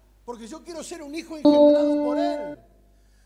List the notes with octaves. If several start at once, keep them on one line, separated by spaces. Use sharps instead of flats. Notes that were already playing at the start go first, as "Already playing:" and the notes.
D4